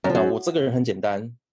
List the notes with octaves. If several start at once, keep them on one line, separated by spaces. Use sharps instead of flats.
F#2
F3
F#2